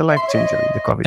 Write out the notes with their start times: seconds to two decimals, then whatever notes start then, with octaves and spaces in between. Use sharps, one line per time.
0.10 E5
0.16 C6
0.22 E5
0.28 C#5
0.34 D#5